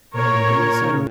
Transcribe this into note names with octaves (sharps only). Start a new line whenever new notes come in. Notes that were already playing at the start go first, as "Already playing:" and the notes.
A#2 A#4 C#5
A2
A#2
A#2
D#3
C#3